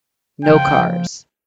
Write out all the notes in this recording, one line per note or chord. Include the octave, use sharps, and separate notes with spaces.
C#3 F3 A#3 G5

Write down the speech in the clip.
No cars,